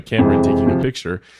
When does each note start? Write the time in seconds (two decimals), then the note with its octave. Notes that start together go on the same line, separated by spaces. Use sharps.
0.18 F2 C3 E3 G#3 C4
0.66 C3 F3